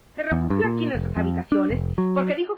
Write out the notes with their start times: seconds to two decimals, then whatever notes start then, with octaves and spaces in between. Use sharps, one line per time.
0.32 E2
0.50 G2
0.64 A#2
0.95 F1
1.17 F2
1.52 D4
1.70 F1
1.98 F#3